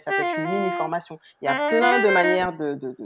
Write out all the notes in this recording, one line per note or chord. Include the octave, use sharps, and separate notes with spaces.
G4
F4
D#4
F4
C4
D4
D#4
F4
G4
C5
D#4